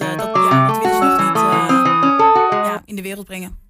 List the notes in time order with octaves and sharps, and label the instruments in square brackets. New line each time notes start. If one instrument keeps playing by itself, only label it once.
[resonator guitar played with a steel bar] D#3
A3
[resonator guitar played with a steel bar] F#3 [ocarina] D6
[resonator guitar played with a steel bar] C3
A3
F#4
[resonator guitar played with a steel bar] C#4 [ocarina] E6
[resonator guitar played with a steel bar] E3
[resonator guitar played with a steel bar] A3 [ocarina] D#6
[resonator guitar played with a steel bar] E3
[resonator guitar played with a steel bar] C4 [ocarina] D#6
[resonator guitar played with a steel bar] E3
C#4
A4
F#4
G#3